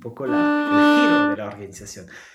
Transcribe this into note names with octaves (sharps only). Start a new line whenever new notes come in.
D4
D4